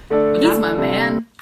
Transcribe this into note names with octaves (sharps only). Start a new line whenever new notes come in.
D3 A3 D4 A4
C3 G3 D4 A4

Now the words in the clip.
Und He's da, my man.